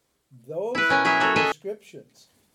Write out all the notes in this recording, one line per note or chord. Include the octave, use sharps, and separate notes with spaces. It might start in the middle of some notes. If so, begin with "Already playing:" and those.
E4 B4
B2 C#4 A#4 G#5
F#3 E4 G#4 E5
A#3 F#4 A4 C#5
G#4 A4 D#5 E5 G#5 A5